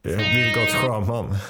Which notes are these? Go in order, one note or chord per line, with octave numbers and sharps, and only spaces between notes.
D#4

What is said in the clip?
Eh, Som- Vilgot Sjöman.